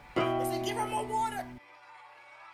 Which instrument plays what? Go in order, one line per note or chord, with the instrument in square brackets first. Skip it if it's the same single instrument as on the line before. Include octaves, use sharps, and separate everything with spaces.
[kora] B2 E4 D#5 G5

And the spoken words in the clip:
They said, give her more water.